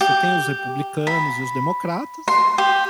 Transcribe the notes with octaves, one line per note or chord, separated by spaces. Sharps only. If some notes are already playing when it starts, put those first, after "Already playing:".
G4
B5
C6
G4